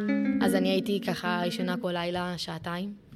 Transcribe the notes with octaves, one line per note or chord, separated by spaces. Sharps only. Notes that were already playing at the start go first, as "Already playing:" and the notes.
Already playing: G#3
C#4
C4
A#3
A#3
A3
A#3
B3